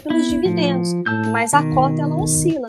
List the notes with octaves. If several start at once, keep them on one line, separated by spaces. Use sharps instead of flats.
B3 E4
A2 F3
A2 A5 E6 G6
B2 D#3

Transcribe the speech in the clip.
pelos dividendos mas a cota ela oscila,